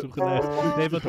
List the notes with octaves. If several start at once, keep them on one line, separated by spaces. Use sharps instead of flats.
F#3
D3
D4